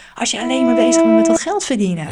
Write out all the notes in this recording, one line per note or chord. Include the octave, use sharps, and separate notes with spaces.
E4